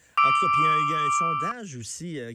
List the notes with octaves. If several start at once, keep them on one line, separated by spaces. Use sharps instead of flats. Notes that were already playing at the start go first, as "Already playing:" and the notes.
D6 E6 D7